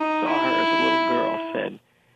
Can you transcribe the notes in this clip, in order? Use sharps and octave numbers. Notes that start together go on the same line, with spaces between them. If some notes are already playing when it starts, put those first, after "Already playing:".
Already playing: D#4
E4